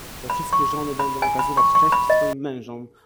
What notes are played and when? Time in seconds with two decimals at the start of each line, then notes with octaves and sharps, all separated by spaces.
0.30 B5
0.53 C#6
0.99 B5
1.22 G#5
1.39 B5
1.57 C#6
1.75 C#6
1.92 B5
2.10 D#5